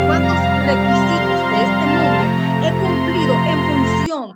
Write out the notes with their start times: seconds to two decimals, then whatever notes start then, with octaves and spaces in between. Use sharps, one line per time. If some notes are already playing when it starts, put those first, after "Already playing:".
Already playing: F2 C3 G3 F5
0.22 A#5
0.88 C6
1.20 C6
1.53 A#5
1.86 A5
2.19 F2 C3 F3 A3 A#5
2.84 C6
3.17 A#5
3.50 C6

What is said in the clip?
cuántos requisitos de este mundo he cumplido en función